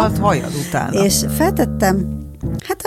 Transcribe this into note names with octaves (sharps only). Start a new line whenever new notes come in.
B1 E2 G#2 D#3
F3
D2
C#2 A2 E3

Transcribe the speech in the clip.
volt hajad utána. és feltettem, hát